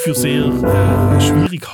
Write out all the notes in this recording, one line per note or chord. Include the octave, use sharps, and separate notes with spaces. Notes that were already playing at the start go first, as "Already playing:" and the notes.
Already playing: B4
B2
C2
G1 B4
G1
D3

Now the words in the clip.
für sehr äh, schwierig